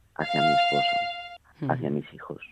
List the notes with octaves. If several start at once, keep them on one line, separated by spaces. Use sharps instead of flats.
F5